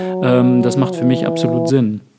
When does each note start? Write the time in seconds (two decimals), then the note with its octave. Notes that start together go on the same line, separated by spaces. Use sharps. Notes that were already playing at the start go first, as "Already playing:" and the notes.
Already playing: F#3
0.96 E3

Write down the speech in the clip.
Ähm, das macht für mich absolut Sinn.